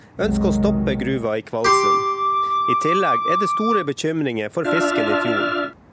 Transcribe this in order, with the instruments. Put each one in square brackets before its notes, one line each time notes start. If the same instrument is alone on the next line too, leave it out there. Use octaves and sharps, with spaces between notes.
[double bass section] F1 B1 C3 D#3 F#3 G#3
[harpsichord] G4 C6 [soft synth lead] D6
[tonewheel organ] D4 F4 E5 F6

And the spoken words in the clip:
ønsker å stoppe gruva i Kvalsund. I tillegg er det store bekymringer for fisken i fjorden.